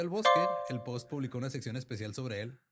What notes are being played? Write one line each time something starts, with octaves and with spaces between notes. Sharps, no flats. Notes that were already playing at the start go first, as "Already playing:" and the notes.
C5 D5 F5 C6 D6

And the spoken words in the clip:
al bosque, el Post publicó una sección especial sobre él